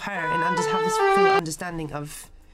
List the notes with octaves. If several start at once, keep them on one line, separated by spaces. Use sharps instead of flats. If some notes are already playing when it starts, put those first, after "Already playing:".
B4
A4
G4